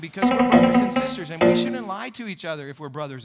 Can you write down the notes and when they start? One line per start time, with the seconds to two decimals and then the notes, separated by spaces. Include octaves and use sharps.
0.22 B3
0.31 C4
0.40 B3
0.52 A#2 F3 B3
0.63 C4
0.75 B3
0.96 C4
1.41 A#2 F3 D4